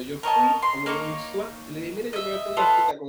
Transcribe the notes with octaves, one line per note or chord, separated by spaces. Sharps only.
A#4 C#5 D#5 A5
C6
A#3 D#4 C#5 C#6
D#5 E5
B3 F4 A4